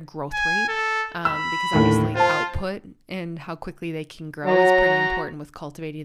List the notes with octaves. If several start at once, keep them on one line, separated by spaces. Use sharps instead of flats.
G#5
A4
B5 E6
D#2 A2 D3
F4 C5 A5
F#3 F#4 A#5